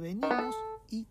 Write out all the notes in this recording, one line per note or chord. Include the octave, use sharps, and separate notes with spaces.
D#3
B3
A4